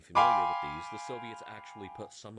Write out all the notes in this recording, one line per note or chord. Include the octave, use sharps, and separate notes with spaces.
F5 G5 G#5 B5 C6 D6